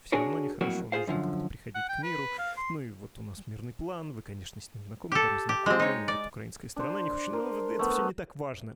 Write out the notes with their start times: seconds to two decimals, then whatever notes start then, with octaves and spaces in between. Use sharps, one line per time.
0.12 D4 F#4 G#4 A#4 C#5
0.61 F2 A2 F#3 A#3 F#4
0.92 F4 G#4 B4 C5 F5
1.07 F#2 D3 F3
1.75 F#5
1.89 G5
2.03 B4
2.38 F5
2.57 C6
5.12 G4 A4
5.49 G4
5.66 G#3 C4
5.79 D#4 C#5
6.08 D5
6.76 D4 C5
6.89 C6
7.33 A#4 C5
7.79 A3 B3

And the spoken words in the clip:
все равно нехорошо, нужно как-то приходить к миру. Ну и вот у нас мирный план, вы, конечно, с ним знакомы, да, мы знакомы, но вот украинская сторона не хочет... Ну, это все не так важно.